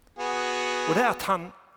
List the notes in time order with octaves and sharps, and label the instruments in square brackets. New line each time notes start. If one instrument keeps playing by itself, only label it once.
[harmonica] B3 F#4 G#4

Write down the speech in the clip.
Och det är att han